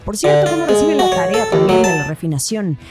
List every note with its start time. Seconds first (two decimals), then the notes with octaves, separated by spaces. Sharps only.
0.24 D3
0.46 F4
0.69 G#3
0.99 F#4
1.12 C#5
1.34 A4
1.52 D#2
1.69 F#3
1.84 A5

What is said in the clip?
Por cierto, cómo recibe la tarea también de la refinación.